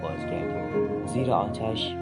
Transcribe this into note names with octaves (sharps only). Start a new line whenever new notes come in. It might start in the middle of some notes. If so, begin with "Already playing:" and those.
Already playing: C#5
D#3 A#3 D#4
D#2
D#3 G#3 C#4
D#2 A#4
D#3 G#3 C#4
G#2
D#3 A#3 C#4
G#2 C#5
D#3 A#3 C#4
C#3
F#3 D#4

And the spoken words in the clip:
بازگردیم. زیر آتش